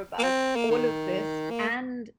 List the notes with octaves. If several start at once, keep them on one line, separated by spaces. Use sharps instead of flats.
A#3
C4
A#3
D#3
A#3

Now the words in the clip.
about all of this and